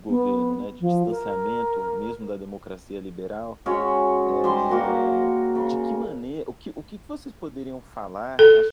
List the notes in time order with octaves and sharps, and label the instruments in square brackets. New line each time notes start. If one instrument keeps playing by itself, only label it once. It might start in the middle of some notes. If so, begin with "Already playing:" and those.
[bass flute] B3
F3
A#4
[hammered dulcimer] G#3 C#4 F#4 C#5
G3 C6
A#3 F#4 A#4
C#3
[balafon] A4